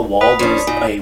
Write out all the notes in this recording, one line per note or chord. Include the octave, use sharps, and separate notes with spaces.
B4 B5 D#6 B6
F3 C#4 D4
A#2 D#4 G#5